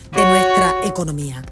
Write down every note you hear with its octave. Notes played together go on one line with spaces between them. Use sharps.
F#4 C#5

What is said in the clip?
de nuestra economía.